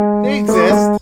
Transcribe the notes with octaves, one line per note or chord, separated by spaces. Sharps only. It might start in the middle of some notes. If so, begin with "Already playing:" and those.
Already playing: G#3
A3
G#3